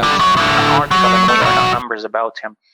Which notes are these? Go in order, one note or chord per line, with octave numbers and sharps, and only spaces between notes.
D3 G3
F#2 F#3
A2 D3
F#3
A3
B1 F#4